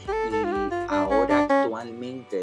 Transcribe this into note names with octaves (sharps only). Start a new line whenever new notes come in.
G4
A4
A4
F4
G4
F4
D4
C#4
D4
C#4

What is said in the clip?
y ahora actualmente